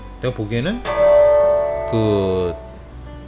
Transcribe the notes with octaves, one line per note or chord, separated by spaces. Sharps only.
A2 F#3 A3 D5